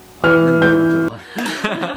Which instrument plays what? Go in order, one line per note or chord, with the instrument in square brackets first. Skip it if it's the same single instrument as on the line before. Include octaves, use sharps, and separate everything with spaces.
[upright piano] E3 F6
E3 G6